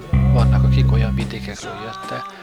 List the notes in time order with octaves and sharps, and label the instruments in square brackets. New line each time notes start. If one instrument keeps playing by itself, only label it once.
[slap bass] C2